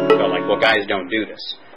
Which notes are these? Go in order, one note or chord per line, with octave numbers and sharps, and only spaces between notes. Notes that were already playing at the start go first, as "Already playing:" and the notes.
Already playing: D3 F#3 C#4 E4
A4